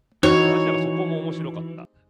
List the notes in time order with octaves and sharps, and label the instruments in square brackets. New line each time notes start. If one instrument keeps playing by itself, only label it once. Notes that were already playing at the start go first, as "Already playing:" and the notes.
[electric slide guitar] E3 [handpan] D#4 F#4 [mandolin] C#5